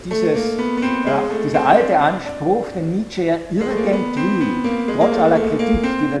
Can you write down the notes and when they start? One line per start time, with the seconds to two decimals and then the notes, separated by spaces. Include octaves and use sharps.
0.11 A3
0.35 A#3
0.59 B3
0.77 B3
0.82 C4
1.07 G#3
1.30 A3
1.54 C4
1.78 D4
2.02 D4
2.26 D4
3.61 G#3
3.70 A3
3.77 A#3
3.92 B3
4.17 C4
4.40 B3
4.64 A#3
4.88 G#3
5.01 A#3
5.12 A3
5.36 A3
5.59 A#3
5.83 C4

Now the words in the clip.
dieses, äh, dieser alte Anspruch, den Nietzsche ja irgendwie, trotz aller Kritik, die wir